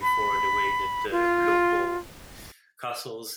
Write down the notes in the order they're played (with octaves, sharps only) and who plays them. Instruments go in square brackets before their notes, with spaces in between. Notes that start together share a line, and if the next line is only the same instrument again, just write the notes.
[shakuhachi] B5
F4